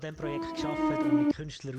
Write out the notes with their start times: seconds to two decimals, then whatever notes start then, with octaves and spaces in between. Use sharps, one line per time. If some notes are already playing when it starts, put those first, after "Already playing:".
0.20 E4
0.61 D#4
1.01 D4